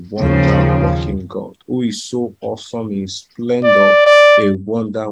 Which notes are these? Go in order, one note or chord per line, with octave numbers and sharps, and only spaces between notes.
D#2 C#3 F3
D5
D5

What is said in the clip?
wonder working God? Who is so awesome in splendor, a wonder